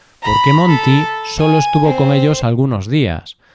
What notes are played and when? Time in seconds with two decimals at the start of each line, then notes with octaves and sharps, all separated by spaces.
0.23 A#5 B5
0.68 A4
1.38 G#5
1.85 C4 C5